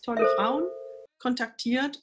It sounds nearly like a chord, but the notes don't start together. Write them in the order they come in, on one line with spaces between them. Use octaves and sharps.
E5 A#4 A4 C5